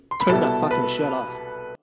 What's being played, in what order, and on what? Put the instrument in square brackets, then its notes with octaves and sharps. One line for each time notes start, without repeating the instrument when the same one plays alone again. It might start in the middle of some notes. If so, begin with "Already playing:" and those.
[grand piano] C6
B5
[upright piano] C2 B2 G3 B3 E4 [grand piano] A4 A5
[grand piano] B4 B5